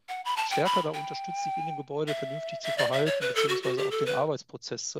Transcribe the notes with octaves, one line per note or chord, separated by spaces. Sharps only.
F#5
B5
A5
G5
B5
G5
E5
E5
D5
E5
C#5
B4
A4
F#4
F#4
G4
A4
B4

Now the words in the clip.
stärker da unterstützt, sich in dem Gebäude vernünftig zu verhalten, beziehungsweise auch den Arbeitsprozess zu